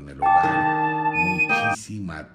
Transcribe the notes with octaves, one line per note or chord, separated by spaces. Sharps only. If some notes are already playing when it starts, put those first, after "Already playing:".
G5 A5 D6
D#3 D4
D#7
A#3 D#4 G5